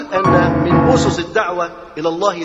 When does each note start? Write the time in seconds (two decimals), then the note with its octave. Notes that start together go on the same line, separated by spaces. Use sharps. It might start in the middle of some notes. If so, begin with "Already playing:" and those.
0.15 D6
0.24 F1 D#2 C#3 E3 C#6
0.70 F1 D#2 C#3 E3 C#6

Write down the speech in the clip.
أن من أسس الدعوة إلى الله